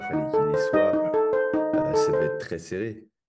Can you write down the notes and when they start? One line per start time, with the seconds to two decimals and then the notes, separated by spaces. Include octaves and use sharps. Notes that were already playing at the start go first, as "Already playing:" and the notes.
Already playing: F#5
0.13 D#4
0.34 A4
0.54 C5
0.73 D#4 D#5
0.93 D#4
1.14 A4
1.33 C5
1.54 D#4
1.74 D#4
1.94 A4
2.13 C5